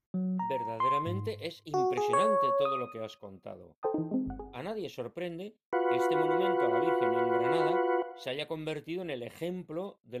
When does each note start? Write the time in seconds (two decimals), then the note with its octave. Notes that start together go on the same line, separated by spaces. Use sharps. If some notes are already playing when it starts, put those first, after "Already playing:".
0.14 F#3
0.39 A#5
0.80 C6
1.06 G#2
1.74 F#4
1.97 G#4
2.13 C#5
2.65 D#6
3.83 A4 C5 G5 A5 D#6
3.94 E3 D#4
4.11 G#3 C4
4.26 G1 F#5
4.39 G#4
5.73 F4 F#4 B4